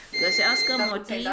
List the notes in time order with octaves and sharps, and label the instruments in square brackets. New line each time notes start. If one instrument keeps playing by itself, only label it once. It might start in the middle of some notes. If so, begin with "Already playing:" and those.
[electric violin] C7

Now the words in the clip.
găsească Dar tu ți-ai motiv.